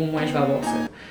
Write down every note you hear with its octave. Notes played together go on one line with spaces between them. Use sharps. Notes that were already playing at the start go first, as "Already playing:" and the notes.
B3 C4
A#2 D#4 G#5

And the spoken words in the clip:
moins je vais avoir ça.